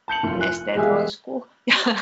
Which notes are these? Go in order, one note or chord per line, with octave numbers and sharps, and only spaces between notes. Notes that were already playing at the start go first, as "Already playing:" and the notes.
A5 G6 C#7 F#7
F1 F4
G#5 F#6
E1 G#3 G4 G#4 E5 F5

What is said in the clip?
nesteet roiskuu ja,